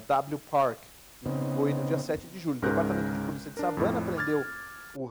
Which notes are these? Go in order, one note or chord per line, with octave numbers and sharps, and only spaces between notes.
C#3 B3 C4 D#4
C#2 G#2 C#3 A#4 F#6 G6
D4 A#4
F2 A2
D6 F6 G#6 A6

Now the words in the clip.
W Park, que foi no dia 7 de julho. O Departamento de Polícia de Savannah prendeu o